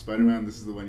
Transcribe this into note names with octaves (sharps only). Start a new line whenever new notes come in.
A#3